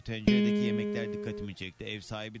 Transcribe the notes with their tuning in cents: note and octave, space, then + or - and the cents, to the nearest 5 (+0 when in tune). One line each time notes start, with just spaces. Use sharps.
G#3 -5